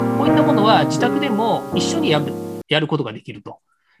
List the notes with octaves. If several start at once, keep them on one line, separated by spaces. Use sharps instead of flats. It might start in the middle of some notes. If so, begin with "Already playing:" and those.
Already playing: A#2 G3 C4 G4 A#4
C3 D#3 A#3 D#4 A#4
G3 C#4 G#4
G#2 F3 A#3 C#4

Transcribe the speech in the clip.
こういったものは自宅でも一緒にやるやることができると